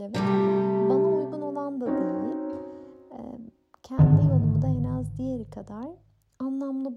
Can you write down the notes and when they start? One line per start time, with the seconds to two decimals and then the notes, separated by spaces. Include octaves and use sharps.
0.14 C3 G3 A3
1.86 C4 C#4 D#4 F#4 C#5
3.99 G1 G#2 D3 D#3